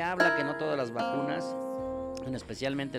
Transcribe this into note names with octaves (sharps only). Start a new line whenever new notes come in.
E4 A#4 G#6
A#3 C4